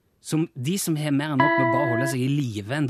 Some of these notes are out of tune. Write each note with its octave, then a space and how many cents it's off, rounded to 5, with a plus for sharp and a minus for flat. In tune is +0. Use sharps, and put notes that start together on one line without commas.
E4 +25 B5 +0